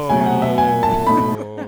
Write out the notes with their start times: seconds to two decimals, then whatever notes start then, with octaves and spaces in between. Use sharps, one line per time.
0.09 B2 F#3 A3 G#5
0.26 F#5
0.42 E5
0.58 G#5
0.83 A5
1.07 B2 A3 D#4 B5